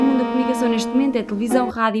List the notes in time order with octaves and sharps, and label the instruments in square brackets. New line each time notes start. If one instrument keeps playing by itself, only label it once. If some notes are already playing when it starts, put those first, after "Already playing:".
Already playing: [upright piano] G#3 B3 D#4 A#4 [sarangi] A#3
[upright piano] G#3 B3 F#4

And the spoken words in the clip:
mundo da comunicação neste momento é televisão, rádio,